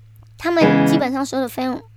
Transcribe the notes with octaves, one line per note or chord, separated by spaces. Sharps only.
C#3 E3 G#3 B3